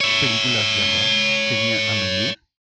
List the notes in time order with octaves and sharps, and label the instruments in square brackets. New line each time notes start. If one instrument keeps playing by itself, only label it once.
[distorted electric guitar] C#5 E5